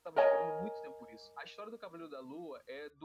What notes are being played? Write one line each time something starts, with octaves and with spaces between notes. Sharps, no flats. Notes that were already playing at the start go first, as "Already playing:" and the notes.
A#4 C#5 D#5 G#5